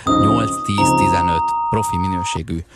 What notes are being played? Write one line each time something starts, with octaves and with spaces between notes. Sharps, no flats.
C#2 C#3 F3 C4 D#4 D#6
C#2 C#3 F3 C4 D#4 A#5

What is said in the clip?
8-10-15 profi minőségű